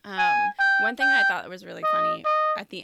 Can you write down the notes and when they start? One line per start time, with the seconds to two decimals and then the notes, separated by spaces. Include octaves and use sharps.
0.18 G#5
0.59 G5
1.01 G5
1.83 D#5
2.25 D#5